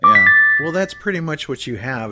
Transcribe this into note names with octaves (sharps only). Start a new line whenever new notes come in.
D6
B6
A6